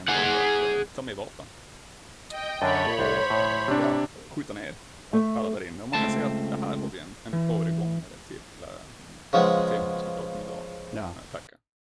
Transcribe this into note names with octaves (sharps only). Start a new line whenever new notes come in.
G#4 F#5
D#5 G5
F#2 D3 D4 C#5 A5 B5
C2 D4 C5
A2
C3 D4
A3
C#2 A3 C4 A5
E3
C#3 F3 G#3 B3